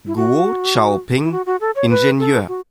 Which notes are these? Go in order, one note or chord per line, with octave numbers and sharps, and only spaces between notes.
E4
F#4
E4
F#4
F#4
A4
C#5
B4
A4
F#4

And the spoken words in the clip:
Guo Chaoping, Ingenieur.